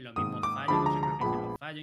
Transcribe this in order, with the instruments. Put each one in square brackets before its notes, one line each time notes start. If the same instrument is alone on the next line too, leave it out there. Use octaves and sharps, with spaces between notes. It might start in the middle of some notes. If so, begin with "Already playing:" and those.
[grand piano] G#2 D#3 A#3 D#6
D6
D2 D3 F3 G#3 D4 B5
A#5
A#5
A#1 A#2 F3 G#3 B3 B5